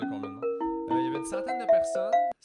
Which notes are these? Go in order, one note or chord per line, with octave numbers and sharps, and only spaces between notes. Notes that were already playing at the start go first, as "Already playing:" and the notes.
C#4
A4
A#4
E4
E4
A4
C5
F#5
E5
C5
F5